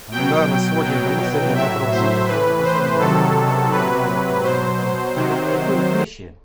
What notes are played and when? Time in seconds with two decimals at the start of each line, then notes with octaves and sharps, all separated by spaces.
0.11 B2 F#3 G5
0.84 B2 F#3
1.55 A2 F#3 E5
1.91 C5
2.27 A2 E3 B4
2.64 C5
2.99 C3 D#3 F#3 A4
3.71 C3 F#3 B4
4.43 B2 F#3 C5
5.15 C3 D#3 F#3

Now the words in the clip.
А ну, да, на сегодня это последний это, вопрос. Но если это последний вопрос, то сразу тогда вот э, Вот такие вот вещи,